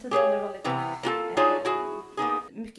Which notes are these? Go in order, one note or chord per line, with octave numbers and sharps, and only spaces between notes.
G4 G#4 C5 C#5
C3 E3 B3 A#5
A#3 F4 F#4 A4
D4 D#4 F4 F#4 G#4 C#5
E4 F#4 G#4
A#3 B3 D#4 G#4